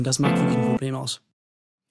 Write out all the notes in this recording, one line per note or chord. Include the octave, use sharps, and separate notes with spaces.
F2 C#3 F3 A3 B3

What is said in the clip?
Mhm. Das macht wirklich ein Problem aus.